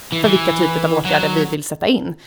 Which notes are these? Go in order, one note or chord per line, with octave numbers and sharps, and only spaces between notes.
E3
E3
F#3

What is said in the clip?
för vilka typer av åtgärder vi vill sätta in.